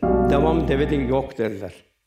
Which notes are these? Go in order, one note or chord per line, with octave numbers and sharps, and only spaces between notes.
B1 B2 G3 F5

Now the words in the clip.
devam devede yok dediler.